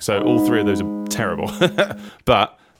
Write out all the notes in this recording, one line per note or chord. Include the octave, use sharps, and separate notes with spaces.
G#2 B5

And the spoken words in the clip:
So all three of those are terrible, but